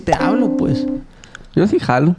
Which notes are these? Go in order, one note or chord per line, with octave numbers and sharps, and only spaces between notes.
C4 D4 C5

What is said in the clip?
te hablo, pues. Yo sí jalo.